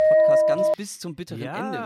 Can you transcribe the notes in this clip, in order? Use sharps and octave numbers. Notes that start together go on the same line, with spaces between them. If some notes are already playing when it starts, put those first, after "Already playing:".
Already playing: D#5
E4
D#5